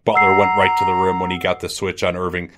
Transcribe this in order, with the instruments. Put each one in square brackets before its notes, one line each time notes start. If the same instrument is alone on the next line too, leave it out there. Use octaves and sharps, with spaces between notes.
[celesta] F#5 E6 C7 [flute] A#5